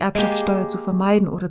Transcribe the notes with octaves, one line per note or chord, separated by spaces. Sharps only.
G#3 A#3 G4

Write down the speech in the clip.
Erbschaftssteuer zu vermeiden oder